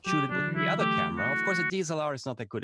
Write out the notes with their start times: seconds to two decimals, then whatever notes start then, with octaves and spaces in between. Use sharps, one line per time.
0.07 F#3 G4
0.31 F#3 D4
0.40 D3
0.48 E3
0.56 F#3 E4
0.80 A3 G4
1.18 F#4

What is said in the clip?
shoot it with any other camera. Of course, a DSLR is not that good.